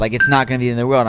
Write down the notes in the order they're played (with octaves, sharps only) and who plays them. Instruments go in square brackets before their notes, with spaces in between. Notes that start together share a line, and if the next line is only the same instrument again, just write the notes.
[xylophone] G6